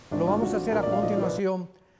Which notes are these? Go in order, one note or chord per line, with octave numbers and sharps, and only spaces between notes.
G#1 D4
G#1 F4
G#1 F#4
F3
A#1 A#4
D5
A#1
F5
F3 D#5
D5
F3 B4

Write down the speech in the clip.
lo vamos a hacer a continuación,